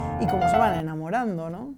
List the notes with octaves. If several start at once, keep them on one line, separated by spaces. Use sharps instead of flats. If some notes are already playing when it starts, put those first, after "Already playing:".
Already playing: F1 D#2 D#3
F#5
F5
E5 F#5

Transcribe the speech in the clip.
y cómo se van enamorando, ¿no?